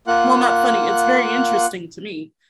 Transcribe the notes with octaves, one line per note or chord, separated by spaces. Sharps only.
A#3 F4 F#5 F#6